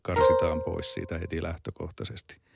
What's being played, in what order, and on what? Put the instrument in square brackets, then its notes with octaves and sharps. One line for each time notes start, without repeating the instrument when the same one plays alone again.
[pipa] A#4 C5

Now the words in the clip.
karsitaan pois siitä heti lähtökohtaisesti.